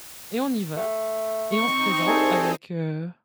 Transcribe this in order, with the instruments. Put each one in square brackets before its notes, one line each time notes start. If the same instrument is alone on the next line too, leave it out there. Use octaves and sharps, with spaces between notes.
[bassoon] A3
[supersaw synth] C4 D#4 [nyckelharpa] C#6
[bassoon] C2 [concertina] G#4 A4